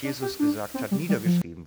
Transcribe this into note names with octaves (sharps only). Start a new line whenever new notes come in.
D4
G4
D4
C4
G3
G3
F3